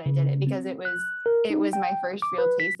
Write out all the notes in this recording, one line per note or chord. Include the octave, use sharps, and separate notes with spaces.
C#3
C4
F#6
A#4
D#4
G5
D6
B4
B6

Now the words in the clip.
i did it because it was it was my first real taste